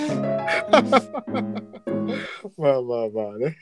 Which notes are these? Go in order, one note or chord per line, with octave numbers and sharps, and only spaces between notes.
C#3 G#3 D#5
C#5 E5
E5 G#5
D#5
A2 G#3
A2 G#3
A2 E3 G#3 C#5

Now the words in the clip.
まあまあまあね。